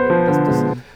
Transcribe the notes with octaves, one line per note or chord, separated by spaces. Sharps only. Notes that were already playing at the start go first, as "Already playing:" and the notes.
Already playing: B3 C5
F3
D3
G#3